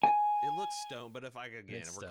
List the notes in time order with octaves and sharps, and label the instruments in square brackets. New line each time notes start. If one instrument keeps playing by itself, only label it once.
[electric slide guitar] G#5